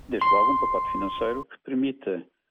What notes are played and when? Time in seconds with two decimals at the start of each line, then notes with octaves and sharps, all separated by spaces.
0.22 C6